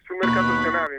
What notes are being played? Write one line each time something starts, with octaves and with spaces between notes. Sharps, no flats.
D#2 B2 A#3 B4 B5 C#6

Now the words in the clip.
Sul mercato azionario